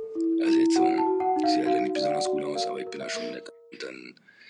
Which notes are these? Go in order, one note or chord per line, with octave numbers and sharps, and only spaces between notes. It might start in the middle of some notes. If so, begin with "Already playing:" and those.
Already playing: A4
E4
E4
F#4 F#5
A5
F#4
F#5
D#4
F5
F#4 F5
D5
F5
F#5
F#4
A#4 F5
A#4
E5
A#4